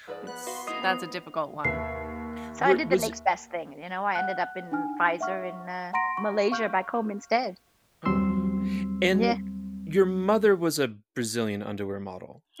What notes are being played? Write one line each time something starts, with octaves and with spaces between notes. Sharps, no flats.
G#2 F3 B4 D5
B3 F#6
F#4 B4 F5 C6
A3 E4 D#5 D#6 C7
F3 B3
D#2 B4 E5 C7
F#5 F#6
D4 D#4 G#5 F6
E5 F#5 C#6 F6
F#5 A#5 C6 A#6 D7
C#6
F5 C#6 F6 G6
D#2 F#3 G3 C4 C6 E6